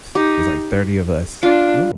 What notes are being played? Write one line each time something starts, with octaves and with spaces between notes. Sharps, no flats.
D#4 G4
D4 F4